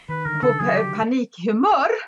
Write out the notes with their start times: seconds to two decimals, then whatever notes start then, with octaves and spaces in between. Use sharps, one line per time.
0.09 D#3 B4
0.26 D3 A#4
0.43 C#3 A4
0.60 F#3 G#4
0.77 G4